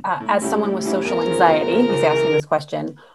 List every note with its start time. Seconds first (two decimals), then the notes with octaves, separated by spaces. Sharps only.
0.20 A2
0.42 G3 C#4 E4 G4
0.63 A2
0.83 G3 C#4 E4 G4
1.05 E2 A#4
1.26 C#3 F3
1.48 E2
1.69 C#3 F3
1.89 C#2
2.11 C#3 E3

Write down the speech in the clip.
Uh, as someone with social anxiety, he's asking this question